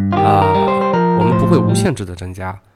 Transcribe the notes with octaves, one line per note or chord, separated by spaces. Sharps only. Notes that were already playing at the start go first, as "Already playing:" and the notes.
Already playing: G2
F4
D#3 G4
A#4
G3
C5
C5
F3 A#4
A#4
A2 C5
G3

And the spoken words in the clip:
呃，我们不会无限制的增加，